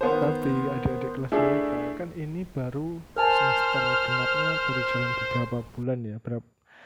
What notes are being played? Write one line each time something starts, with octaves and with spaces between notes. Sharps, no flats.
D#3 B3 C5
A3 D4 E4 G#4
A#4 C5 G#5 A5 F6